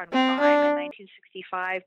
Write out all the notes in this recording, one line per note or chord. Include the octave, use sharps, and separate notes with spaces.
C4
D4